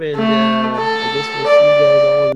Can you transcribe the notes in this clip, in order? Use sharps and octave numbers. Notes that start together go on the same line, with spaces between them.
A3
A4
D5